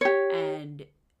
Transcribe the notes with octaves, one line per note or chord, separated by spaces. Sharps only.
G4 C#5